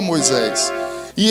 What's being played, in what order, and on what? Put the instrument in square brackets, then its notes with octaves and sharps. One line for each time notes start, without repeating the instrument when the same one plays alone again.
[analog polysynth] F4 G4 C#5 E5 F5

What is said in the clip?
Moisés. E